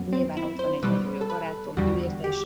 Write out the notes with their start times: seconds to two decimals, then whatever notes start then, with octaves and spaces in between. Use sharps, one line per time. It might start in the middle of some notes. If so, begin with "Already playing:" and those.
Already playing: F#2 F#3 B3
0.12 C4
0.37 E4
0.59 C5
0.82 B2 G3 B4
1.21 A4
1.30 B4
1.77 E2 D3 G3 F#4
2.24 G4